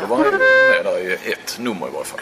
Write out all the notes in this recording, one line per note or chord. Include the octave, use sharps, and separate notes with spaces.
D#4
G#4
G4
C5